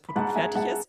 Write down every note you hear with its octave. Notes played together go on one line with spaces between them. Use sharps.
B5
G#2 F#5 A5
G#3 E5 G#5
G#2 F#5 A5